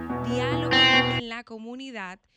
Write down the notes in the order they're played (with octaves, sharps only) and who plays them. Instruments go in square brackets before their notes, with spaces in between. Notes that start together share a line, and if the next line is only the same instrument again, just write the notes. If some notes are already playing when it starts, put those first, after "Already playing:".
Already playing: [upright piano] E2
B2
B3
E2
[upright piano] E2 [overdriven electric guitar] C4
[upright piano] B2